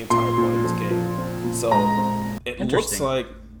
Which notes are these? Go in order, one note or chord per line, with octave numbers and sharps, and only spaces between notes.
A#2 C6
A#2
F3
F3
C4
A#2
G#3 A#5
C4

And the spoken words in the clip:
entire point of this game. So it looks like